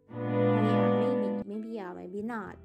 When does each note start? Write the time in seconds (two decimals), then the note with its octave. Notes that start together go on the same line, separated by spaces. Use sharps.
0.11 A#2 G#3 B3 D4